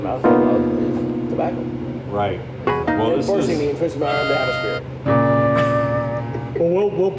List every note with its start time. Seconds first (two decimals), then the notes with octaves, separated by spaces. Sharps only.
0.24 A#3 B3 D#4 F4
2.67 F#4 G#4 G#5 B5
2.87 A#3 D#4 D#5 F5
4.03 D#5 F5
5.06 A#2 C#3 D5